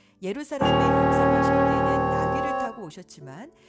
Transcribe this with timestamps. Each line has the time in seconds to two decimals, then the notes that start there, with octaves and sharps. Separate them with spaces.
0.61 D#1 C4 C#4 C#5 C#6 F7